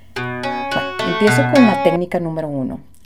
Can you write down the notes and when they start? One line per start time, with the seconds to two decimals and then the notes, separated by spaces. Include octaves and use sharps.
0.16 B2
0.43 C#4
0.71 F#4
0.99 A3
1.27 B2
1.55 C#4